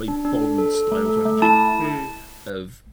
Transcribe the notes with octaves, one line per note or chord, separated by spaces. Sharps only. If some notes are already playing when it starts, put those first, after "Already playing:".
D4
D4
A4
A4
A4
A3
A4
A3
E4 A5